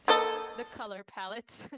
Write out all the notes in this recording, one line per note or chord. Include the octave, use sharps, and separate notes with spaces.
A#3 A4 D#5